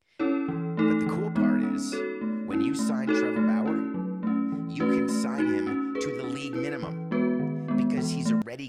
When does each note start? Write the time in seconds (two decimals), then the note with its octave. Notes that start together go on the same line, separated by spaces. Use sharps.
0.19 C#4 E4 A4 C#5
0.48 E3
0.77 A3 D#4 A4
1.06 E3
1.35 G#3 B3 D#4
1.63 C#4
1.92 F#4 A4 C#5
2.21 A3
2.51 C#4 E4
2.79 A3
3.07 D#4 F#4 A4 C#5
3.36 A3
3.66 C#4 E4
3.94 F#3
4.23 A3 C#4
4.52 E3
4.80 A3 C#4 F#4 B4
5.09 A3
5.38 D#4 F#4
5.67 C#4
5.95 G#4 B4
6.24 C#4
6.53 E4 B4
6.82 E3
7.11 G#3 B3 F#4 B4
7.40 D#3
7.68 G#3 B3
7.97 E3
8.25 A3